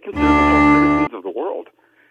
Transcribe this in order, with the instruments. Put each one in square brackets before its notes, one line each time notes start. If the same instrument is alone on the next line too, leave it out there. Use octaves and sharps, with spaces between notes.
[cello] D2 D4